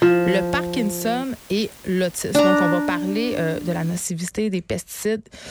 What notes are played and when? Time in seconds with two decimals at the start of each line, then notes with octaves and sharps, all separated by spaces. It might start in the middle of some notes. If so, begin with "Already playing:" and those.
0.02 F3
2.35 D4 A#5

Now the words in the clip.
le Parkinson et l'autisme. Donc, on va parler euh, de la nocivité des pesticides